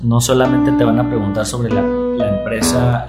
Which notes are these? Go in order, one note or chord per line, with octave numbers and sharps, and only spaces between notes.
D4
B3
D#5
E2